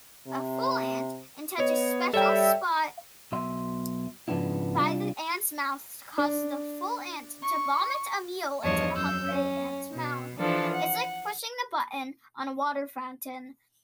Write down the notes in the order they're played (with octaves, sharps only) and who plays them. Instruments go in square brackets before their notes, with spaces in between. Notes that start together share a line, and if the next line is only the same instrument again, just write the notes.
[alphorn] C3
[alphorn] B3 [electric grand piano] C#5 D#5
[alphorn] G3 [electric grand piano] A4 C#5 G5 [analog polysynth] E5
[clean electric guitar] B1 B2 E5 C6
G#2 C#3 F3 B3 D4 E4
C3 G3 D4 F4
[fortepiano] D4
[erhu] C#6
[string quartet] E2 G2 F3 C#5 D#5 A5
F#2 E6 G6
C#4
B2
E3 F3 D4 A4
F#5